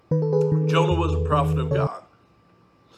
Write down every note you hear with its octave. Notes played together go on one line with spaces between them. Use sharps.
D#3 B4
A4
G#4 B4
D#3
E2
D#3
C#3 A4 C#5